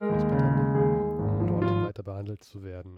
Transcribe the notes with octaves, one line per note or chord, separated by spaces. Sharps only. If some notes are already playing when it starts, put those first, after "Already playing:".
Already playing: G#3 A#4
D#2
C#3
G#3
D#2 G#4
D#2
G#1
F3
G#1 F4